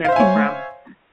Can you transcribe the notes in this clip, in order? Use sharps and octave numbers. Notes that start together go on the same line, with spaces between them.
C5 C#5 E5 F5 G#5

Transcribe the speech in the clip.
empty mm-hmm. promise.